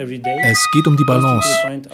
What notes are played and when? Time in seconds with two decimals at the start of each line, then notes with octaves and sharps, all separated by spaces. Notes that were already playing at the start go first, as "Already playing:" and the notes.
0.24 F#5
0.39 B6
0.54 D#6
0.97 D#6
1.40 E5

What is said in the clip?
Es geht um die Balance,